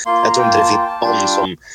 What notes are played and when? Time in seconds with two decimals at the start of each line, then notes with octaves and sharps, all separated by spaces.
0.06 A#3 F4 C6
0.22 A#5
0.39 G5
0.55 A5
0.71 G5
0.87 A5
1.04 G3 D4 F4 G5